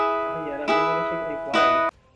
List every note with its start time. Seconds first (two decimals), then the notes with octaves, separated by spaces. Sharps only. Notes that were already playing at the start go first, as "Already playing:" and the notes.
Already playing: E4 G#4 B4 E5
0.68 E4 G#4 B4 E5
1.54 E4 B4 D#5 F#5